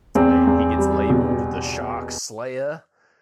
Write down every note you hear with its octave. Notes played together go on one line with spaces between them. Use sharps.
E2 C4
E2
G3
B2